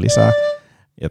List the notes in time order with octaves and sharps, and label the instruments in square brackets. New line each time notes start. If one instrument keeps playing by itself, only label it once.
[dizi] D5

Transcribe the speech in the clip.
lisää. Ja